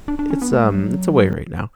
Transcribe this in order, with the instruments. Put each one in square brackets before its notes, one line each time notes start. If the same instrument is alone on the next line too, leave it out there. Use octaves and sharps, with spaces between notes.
[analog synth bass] D4
D4
C#4
B3
A3
G3
F#3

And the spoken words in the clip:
it's um it's away right now.